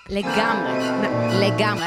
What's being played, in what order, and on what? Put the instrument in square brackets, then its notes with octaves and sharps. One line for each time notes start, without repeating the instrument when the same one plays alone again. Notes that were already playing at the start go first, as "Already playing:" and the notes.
[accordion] D3 G3 A#3 [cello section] E3 C4 [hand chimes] G#5 G6
[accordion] B2 A3 [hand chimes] D#5 A5
[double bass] A#2 [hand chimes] D#4 C5 D5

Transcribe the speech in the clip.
לגמרי. לגמרי.